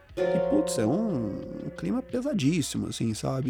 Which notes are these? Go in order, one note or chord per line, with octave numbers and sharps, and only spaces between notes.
F3 F#3 F4 A#4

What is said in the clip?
E, putz, é um, um, clima pesadíssimo, assim, sabe?